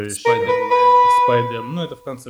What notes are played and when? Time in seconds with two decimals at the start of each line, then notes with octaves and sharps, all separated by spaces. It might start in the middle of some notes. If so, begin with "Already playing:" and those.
0.25 A#4
0.48 B4
0.71 B4